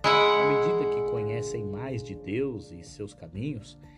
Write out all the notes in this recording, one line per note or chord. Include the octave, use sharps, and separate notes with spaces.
G#3 E4 F#5